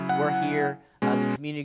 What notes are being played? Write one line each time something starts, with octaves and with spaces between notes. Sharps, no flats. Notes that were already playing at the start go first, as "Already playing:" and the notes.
Already playing: C#3 F#3 E4
F#5
B2 G#3 C#4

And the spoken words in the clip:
we're here. Uh, the community